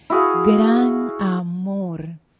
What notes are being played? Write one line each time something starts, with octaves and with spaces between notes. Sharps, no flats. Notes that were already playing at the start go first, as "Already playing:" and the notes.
E4 F#4 G#4 F5